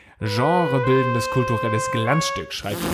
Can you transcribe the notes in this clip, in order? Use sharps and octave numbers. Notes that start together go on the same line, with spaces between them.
B4
C5
C#5